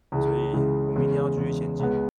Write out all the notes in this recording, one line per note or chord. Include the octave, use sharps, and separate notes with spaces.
C#2 C#3 E3 G#3
C#2 C#3 E3 G#3
E2 C#3 G#3
E2 C#3 G#3
C#2 C#3 G#3 B3